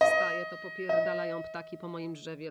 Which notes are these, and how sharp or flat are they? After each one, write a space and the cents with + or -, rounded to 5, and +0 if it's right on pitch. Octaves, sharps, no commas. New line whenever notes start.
D#5 +20
D#5 +40